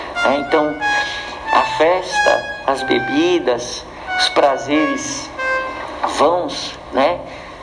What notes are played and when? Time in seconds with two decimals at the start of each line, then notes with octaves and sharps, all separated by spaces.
0.16 F5
0.49 F#5
0.81 G#5
1.47 A5
2.12 G#5
2.77 G5
4.07 F#5
4.73 C#5
5.38 C5